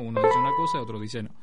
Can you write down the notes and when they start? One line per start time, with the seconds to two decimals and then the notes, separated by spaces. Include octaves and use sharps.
0.17 C5
0.24 A4
0.31 B5